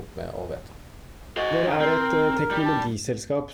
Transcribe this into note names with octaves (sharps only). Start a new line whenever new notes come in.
F#4 C5 D#5
C#3 D#4 G5
C4 A#4
G3
A5